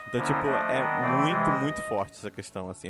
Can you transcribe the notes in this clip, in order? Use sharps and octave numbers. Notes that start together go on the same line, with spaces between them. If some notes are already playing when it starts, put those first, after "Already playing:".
Already playing: D#5
D3 F3 A#3 C#4 E4
F3 A3 D4 D#5
D#3 F#3 B3 D4
E3 A3 C4 D5
C3 E3 G#3 D#5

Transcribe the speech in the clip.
Então, tipo, é muito, muito forte essa questão, assim.